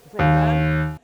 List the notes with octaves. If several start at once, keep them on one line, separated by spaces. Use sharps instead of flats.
D#2